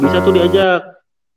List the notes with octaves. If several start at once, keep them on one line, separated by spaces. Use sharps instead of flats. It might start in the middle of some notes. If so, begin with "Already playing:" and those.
F#2